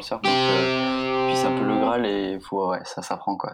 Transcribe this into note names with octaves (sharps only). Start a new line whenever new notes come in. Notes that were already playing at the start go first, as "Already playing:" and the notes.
C4 G4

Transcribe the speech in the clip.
surf, donc euh, puis c'est un peu le graal et faut ouais ça s'apprend quoi.